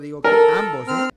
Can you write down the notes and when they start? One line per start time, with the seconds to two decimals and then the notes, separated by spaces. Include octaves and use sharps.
0.24 A4 A#4
0.88 C4 F6